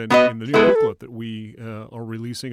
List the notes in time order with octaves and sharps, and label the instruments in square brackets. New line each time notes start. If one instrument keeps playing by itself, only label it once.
[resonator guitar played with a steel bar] B3 F#4 B4 D#5
[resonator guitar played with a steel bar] G#3 B3 E4 [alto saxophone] A4
[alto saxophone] B4
A4